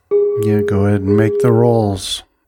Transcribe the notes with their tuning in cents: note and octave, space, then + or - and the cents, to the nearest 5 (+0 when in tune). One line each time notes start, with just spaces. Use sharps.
G#4 -25
G#4 -30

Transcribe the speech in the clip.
Yeah, go ahead and make the rolls.